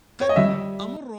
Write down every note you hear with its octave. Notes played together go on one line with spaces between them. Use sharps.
C#5
D#5
G3 E5